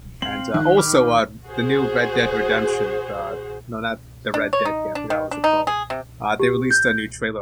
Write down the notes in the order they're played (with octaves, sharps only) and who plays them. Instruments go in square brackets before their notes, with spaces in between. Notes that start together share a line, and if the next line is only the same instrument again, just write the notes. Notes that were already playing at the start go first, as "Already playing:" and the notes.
[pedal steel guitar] C4 F5 [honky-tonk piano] F#7
[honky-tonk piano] D#3 [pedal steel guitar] F#6
[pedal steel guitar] B5 D6 F6
[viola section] F#4 G#4 C5
[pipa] D4
C#5
D#4
D4
D#3
D4
D#4
G#4
C3
[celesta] G4
G6